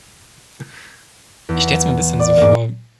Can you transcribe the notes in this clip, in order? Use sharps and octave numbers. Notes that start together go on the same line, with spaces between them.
E2
D5
G#2 A#3 F5 D6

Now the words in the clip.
Ich stelle es mir ein bisschen so vor,